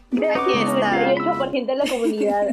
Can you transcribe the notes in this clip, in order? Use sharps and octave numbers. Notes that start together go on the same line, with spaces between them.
C4 G#4
C#4 D#4 B4 C#5 D#5 F#5 D6
C#3 G#3 B3 E4
C#4 F4 G4 G#4 F5
B5 E6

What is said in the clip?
Aquí Gracias está. 98% de la comunidad.